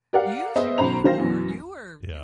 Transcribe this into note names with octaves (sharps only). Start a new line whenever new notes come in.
G4 A#4 D5 F5 F#5
B3 G#4 C5 D#5 E5
B1 C#4 C5 A#5 B5 F7
D#3 F#3 C5 F5 A#6
F#2 B2 E3 C#4